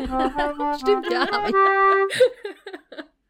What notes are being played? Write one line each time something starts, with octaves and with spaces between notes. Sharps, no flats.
C4
D4
D4
C4
F4
G#4
G4